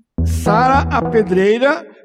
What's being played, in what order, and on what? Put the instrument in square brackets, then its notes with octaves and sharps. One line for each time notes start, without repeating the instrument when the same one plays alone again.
[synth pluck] E2
E3 B3
E2
E3 B3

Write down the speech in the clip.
Sara a pedreira,